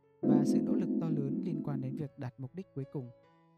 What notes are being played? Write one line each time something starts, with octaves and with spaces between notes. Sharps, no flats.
G#3 A3 B3 C4 D#4 F4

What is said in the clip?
và sự nỗ lực to lớn liên quan đến việc đạt mục đích cuối cùng.